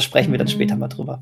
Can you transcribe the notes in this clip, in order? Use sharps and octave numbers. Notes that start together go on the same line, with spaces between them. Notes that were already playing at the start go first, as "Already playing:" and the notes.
G3
G#3
C#3
G#3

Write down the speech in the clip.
sprechen wir dann später mal drüber.